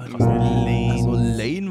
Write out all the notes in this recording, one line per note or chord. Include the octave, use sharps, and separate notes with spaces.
B1 A#2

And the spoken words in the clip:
Ah, krass Lane. Also Lane